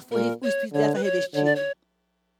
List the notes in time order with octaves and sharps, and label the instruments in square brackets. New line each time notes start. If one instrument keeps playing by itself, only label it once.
[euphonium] A#2 [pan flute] A#4
[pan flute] C#5
[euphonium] D3 [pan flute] C#5
[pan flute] B4
C#5
[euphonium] D3 [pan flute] C#5
[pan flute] D5
C#5